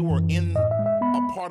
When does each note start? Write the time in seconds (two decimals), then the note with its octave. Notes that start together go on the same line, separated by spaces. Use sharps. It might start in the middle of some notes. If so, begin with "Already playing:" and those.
Already playing: E3
0.10 F#2
0.32 F#2
0.55 A2 D#5
0.71 E5
0.79 G#3
0.86 E5
1.01 B3 B5